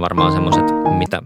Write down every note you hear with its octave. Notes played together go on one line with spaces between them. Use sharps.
D#3 C6
A#3 D#4 A#5
D#3 G#5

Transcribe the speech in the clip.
varmaan semmoiset, mitä